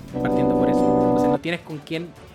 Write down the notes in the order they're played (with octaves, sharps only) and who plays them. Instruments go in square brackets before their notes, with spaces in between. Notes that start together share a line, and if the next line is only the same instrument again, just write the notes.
[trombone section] C2 C3 F#3 B3 D4